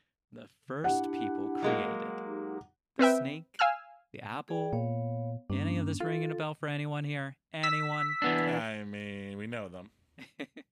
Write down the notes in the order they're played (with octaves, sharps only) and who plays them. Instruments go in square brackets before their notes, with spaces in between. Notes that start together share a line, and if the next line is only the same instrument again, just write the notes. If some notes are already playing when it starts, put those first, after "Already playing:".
[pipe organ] D4 E4 G4 [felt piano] F#5
[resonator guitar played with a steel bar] F#3 G#3 A#3
[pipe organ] D#4 G4
[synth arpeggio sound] C4 B4 E5 G5
F5 G#5 E6 F6
[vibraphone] G#4 D5 G5
[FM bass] A#2 [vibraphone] B3 C#5 F5
[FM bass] G2 [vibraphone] A#3 C#4 D4
[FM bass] F4 [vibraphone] A4
[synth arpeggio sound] E6 B6
[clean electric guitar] E3 B3 D4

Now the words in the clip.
the first people created. The snake, the apple. Any of this ringing a bell for anyone here? Anyone? I mean, we know them.